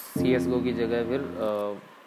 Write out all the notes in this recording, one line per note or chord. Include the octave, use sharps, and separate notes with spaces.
F2 C#3 F3